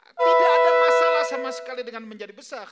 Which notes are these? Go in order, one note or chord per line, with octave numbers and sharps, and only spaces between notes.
B4 E5